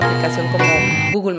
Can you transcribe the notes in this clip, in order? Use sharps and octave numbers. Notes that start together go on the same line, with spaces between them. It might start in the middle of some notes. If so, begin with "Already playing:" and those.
B2 F4 G#4 A#4 A#6
D3 F#4 B4 C7 D7 E7
E2 G3
G#2 D#3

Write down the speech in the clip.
aplicación como Google